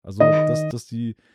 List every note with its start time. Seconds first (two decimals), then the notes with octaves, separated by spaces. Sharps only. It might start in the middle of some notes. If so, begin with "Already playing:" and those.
0.20 D#3 D#5